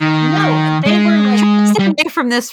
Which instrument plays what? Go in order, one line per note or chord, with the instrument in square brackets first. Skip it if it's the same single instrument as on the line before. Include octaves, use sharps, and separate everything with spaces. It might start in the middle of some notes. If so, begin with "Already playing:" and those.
Already playing: [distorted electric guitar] D#3
G#3
G3